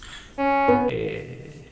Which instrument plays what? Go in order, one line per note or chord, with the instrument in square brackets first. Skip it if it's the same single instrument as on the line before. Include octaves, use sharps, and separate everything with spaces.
[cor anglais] C#4
[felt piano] B3